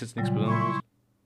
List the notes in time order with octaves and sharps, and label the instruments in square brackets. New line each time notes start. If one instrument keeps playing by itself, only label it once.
[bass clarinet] A#2 [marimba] C#3 F#3 G3
[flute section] E4 C6 C#6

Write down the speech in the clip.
jetzt nichts Besonderes.